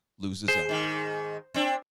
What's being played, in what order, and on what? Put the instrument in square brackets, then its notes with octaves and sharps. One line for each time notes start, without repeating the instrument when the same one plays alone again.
[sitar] G#4 [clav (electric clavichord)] C5
[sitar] G#2 D#3
C4 D4